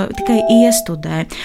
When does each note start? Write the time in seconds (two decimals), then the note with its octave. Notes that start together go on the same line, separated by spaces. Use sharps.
0.13 G5
0.20 G4
0.26 G#5
0.32 E5